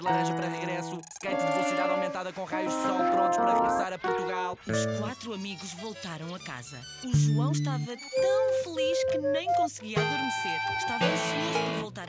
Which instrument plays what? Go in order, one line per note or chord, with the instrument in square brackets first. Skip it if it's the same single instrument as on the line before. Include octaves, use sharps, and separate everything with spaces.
[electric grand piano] E3 F#5 A#5
[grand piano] C#4 C#5 [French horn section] D4 [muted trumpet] D5 [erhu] F5
[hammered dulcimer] D#4
C4
C4
F4
C5
F4
A#3
A4
G4
[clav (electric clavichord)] F#4 A#4
A2 D5
[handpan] D3
[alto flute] C5
C5
C#5
F5
[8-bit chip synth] D#3 G#4 [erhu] G5 [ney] A5
[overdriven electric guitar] E3 A3 [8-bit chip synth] F3 B4 C#5
[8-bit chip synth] A#4 G#5